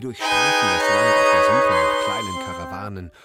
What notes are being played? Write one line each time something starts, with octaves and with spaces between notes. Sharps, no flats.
D#4 G#4 B4 G5 G#5
C#5 D#5 A#5
C6
C4